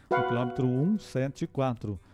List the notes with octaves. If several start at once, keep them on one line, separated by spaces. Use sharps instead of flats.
F#4 B4 F5 F#5